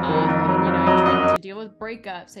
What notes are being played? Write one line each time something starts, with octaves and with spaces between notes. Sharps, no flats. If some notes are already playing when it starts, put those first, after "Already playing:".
Already playing: F2 F3 F#3
D#3
F2
F#3
F2
F#3 D#5
F#2 D#5